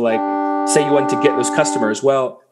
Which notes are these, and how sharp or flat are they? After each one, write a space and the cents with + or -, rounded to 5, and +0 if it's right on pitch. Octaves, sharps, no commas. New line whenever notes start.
D4 +0 G4 +0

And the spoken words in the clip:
like, say you want to get those customers, well,